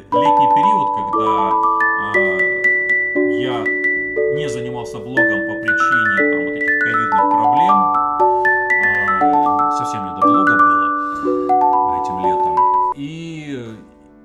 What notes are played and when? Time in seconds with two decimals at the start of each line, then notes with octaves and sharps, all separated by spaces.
0.12 D4 B4 D5 B5
0.25 A5
0.37 A5
0.51 A5
0.63 B5
1.13 E4 A4 D5 D6
1.26 B5
1.38 A5
1.51 B5
1.63 D6
1.81 A6
2.14 F#4 D5 B6
2.39 B6
2.64 B6
2.90 B6
3.15 D4 F#4 D5
3.66 B6
3.84 B6
4.16 F#4 A4 D5
5.17 E4 D5 A6
5.68 F#6
5.80 E6
5.92 F#6
6.06 A6
6.17 D4 A4 D5 B6
6.61 B6
6.68 A6
6.81 F#6
6.94 E6
7.12 A5
7.18 D4 B4 D5 B5
7.31 A5
7.44 F#5
7.57 A5
7.69 D6
7.95 E6
8.20 F#4 D5 A5
8.45 A6
8.70 B6
8.83 A6
8.95 A6
9.08 E6
9.20 D4 A4 D5 F#5
9.33 A5
9.46 D6
9.59 E6
10.22 D4 B4 D5 D6
10.34 E6
10.47 F#6
10.59 D6
11.23 D4 F#4 B4
11.49 F#5
11.61 A5
11.73 B5
12.23 F#4 D5 A5
12.40 A5
12.57 B5
12.74 B5